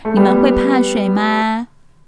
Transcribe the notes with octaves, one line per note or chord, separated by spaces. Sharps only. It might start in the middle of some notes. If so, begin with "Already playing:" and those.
A3
G3 B3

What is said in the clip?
你们会怕水吗？